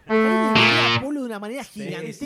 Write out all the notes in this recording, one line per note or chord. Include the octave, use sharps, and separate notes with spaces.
A3
A#2